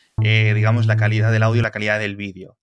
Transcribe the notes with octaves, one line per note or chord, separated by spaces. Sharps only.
A2